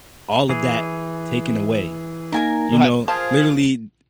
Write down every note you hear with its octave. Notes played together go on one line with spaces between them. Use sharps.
E3 G#4
A#3 D#4 A#4 G#5 A#5
F3 F4 G#4 A#4 C5 A5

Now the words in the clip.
all of that taken away. You So how- know, literally,